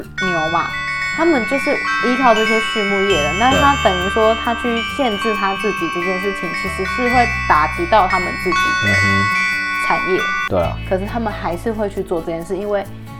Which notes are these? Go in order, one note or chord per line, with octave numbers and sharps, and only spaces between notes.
C#6 F#6 A#6 C#7
A#6
B6
A#6 C#7
A#6 C#7
E7
D7
C#7
B6 D7
C#6 E6 G6
E7
F#7
C#7 E7
E7 G7
D6 G6 E7 G7
D7 F#7
C#6 G6
C#7 E7
B6 D7
B6 D7
A#6 C#7
A#6
C#6 F#6 A#6
B6 D7
C#7 E7
B6 D7
A#6 C#7
C#6 F#6
B6
A#6 C#7
B6 D7
D6 F#6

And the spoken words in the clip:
牛嘛，他们就是依靠这些畜牧业的。那他等于说，他去限制他自己这件事情，其实是会打击到他们自己的。嗯产业对啊，可是他们还是会去做这件事，因为